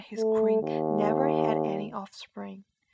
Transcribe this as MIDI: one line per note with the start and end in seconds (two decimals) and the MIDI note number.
0.17 0.61 57
0.62 1.93 39